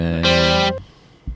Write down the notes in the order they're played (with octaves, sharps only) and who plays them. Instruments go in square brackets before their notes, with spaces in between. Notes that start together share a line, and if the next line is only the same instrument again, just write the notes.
[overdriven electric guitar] G3 [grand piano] C5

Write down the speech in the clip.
eh,